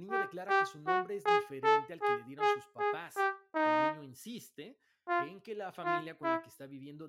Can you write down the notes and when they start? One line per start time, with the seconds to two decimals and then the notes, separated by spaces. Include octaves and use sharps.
0.11 G4
0.50 G4
0.87 F#4
1.26 G#4
1.64 A4
2.02 G#4
2.40 G#4
2.79 G#4
3.17 G4
3.55 D#4
5.09 F4
5.85 F4
6.24 E4